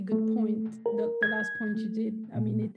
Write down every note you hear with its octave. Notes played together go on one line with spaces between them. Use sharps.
A3
A#4
G#6
A3
A#2